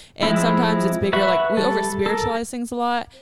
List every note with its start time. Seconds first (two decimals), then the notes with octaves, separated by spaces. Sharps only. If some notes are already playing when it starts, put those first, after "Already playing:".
0.23 F3 G#3 C4 E4
1.13 B4 E5 F#5 B5 C#6
1.57 G3 A4
2.06 A4 A#4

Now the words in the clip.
And sometimes it's bigger, like we over spiritualize things a lot.